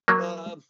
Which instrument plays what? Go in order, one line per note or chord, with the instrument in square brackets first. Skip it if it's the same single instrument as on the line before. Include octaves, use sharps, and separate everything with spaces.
[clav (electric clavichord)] F#3 A#3